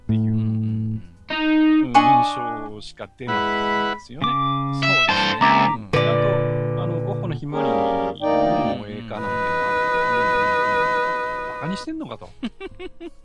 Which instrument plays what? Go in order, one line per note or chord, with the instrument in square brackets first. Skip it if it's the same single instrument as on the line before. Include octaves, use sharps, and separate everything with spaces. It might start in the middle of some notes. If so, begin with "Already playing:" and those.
[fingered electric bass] A2
[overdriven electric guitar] D#4
[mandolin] D4 D#5 G#5 C#6
[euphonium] G#3 [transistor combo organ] E4 B4 F#5 [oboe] B5
[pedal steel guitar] C#3 D6
[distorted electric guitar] E5
[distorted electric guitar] G2 C5 [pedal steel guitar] A4 A5
[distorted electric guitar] C#2 [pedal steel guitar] A#3 C4 E5 [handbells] A#5 D6 B6
[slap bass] A#2 D3 [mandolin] B4 D5
[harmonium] G3 A#3 C#4 G4 G#4 A#4
D2 A#3 D#4 D5 G5
[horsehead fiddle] B4 D#5